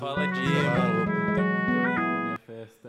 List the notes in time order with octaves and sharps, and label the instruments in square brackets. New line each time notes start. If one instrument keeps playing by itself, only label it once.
[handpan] F#3 [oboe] B4
[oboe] F#4
[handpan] E3 [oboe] E4
[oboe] B4
[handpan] F#3 [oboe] G#4
[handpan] G#3 [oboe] E4
[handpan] G#3
[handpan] F#3 [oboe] F#4
[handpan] B3
[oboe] B4
[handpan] E4 [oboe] G#4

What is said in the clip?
Fala de emo. Tem muito emo na minha festa.